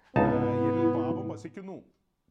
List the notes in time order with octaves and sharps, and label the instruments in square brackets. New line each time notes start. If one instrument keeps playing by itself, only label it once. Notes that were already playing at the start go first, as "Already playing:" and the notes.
[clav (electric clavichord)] C#2 D#4 A5 [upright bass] G#2 C3 [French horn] B3 [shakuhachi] E4